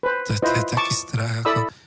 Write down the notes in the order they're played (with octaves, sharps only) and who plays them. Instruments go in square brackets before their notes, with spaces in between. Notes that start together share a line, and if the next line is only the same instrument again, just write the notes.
[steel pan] B4 C5
E4 F4 B4 C5 D#5
A5 C#6 D6
E4 A4 D5 B5 D#6 E6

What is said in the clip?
to to je taký strach, ako